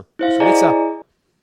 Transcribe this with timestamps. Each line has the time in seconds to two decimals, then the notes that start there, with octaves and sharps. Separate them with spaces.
0.19 E4 C5 F5
0.40 E4 G#4 D5 D#5 G#5 A#5